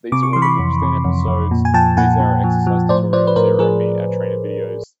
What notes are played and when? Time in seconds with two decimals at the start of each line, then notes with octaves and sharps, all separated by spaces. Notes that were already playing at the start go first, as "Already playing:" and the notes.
0.12 C3 D6
0.23 C#6
0.33 E3 C6
0.42 B5 C#6
0.59 F2
0.82 C3
1.04 F2
1.28 F2
1.51 A#2
1.65 G#5
1.74 F3 G5 A5
1.97 A#2 F#5 G#5
2.20 A#2
2.44 F3
2.67 F3
2.89 A2 C5 D5
3.13 F3 C5 D5
3.27 B4
3.36 A2 A#4 C5
3.59 F3 G#4 A#4